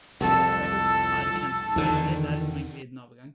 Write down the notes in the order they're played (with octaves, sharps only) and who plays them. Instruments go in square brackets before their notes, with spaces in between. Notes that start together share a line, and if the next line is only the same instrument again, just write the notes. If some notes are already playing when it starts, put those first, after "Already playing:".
[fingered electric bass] C2 F2 [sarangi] A4
[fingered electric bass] E2 D3 D#3